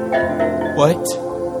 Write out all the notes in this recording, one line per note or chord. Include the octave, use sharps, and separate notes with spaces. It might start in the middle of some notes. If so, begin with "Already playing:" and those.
F4 C5 D#5 E5 G5
E4 F#4 A#4 E5
E4 D#5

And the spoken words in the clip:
What